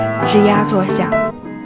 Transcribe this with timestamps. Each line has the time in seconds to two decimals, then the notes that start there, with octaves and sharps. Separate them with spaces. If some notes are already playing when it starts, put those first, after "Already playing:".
Already playing: A2 E5
0.20 E3 B3
0.54 D3
0.89 A3
1.12 E5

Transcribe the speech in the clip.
吱呀作响。